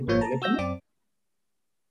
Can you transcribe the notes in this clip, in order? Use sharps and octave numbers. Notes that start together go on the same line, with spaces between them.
G#1 A#2 F3 A#3 C#5 G6
A5 A#5
F#4 E6 G6 A#6
F#2 C4 D5 D6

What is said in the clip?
tu teléfono?